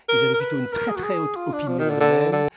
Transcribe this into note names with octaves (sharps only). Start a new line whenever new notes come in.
A#4
A#4
B4
A#4
G#4
F#4
G#4
F4
D4
F3
D#3
D3
D3
D3